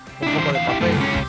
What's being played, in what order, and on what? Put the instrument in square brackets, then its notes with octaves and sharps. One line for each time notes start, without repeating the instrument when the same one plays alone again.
[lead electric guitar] D4 E4
E3 C5
E2 F5
E4 G4
F#2 A3
C#2 C#4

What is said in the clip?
un poco de papel.